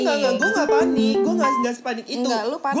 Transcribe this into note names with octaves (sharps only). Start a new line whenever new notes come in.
C5
G6
D4
A4
C4
A3
G4
A3
C6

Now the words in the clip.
Enggak, enggak, gue gak panik Gue gak, gak sepanik itu Enggak, lu panik.